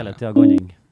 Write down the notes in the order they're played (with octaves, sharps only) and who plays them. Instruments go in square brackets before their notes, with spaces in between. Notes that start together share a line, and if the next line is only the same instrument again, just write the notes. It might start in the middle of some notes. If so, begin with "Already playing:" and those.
[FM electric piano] C#4 D#4